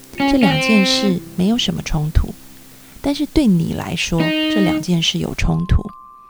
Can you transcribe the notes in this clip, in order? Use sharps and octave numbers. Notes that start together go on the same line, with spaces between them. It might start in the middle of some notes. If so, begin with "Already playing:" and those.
C#4
C#4
C4
D#4